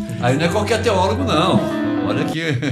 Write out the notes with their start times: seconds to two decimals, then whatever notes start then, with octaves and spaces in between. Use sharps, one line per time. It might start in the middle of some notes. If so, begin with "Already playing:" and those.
Already playing: E4
0.09 F3
0.28 F3 G4
0.46 F#2 G4
0.67 F#2
0.87 F#2
1.06 F#2 F#4
1.19 E4
1.26 D3
1.33 F4
1.45 A3 E4
1.58 D#4
1.65 A3
1.71 D4
1.84 A2 C4
1.97 B3
2.04 F3
2.10 C4